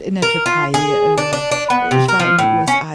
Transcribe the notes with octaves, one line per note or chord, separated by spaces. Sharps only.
A#4
F4
G#4
D4
D4
D4
B3
C3
A#4
F3
A2
C#4